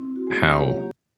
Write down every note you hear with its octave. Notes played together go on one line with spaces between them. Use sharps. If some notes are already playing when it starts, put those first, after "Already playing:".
Already playing: C4 E4
F#4
G#3 G#4
G4
G4
F#3 A#3 C#4 F4 C#5